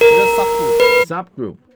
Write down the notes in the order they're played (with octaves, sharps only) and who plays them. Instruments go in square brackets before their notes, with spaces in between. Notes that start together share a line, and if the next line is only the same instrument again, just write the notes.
[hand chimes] A#4
B4